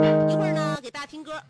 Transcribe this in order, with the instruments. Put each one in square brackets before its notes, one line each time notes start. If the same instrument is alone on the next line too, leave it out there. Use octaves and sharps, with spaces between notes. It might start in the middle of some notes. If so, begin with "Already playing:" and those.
Already playing: [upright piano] D#3 G#3 D#4 A#4